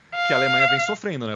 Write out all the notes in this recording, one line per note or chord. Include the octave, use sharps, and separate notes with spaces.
F5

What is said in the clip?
que a Alemanha vem sofrendo, né?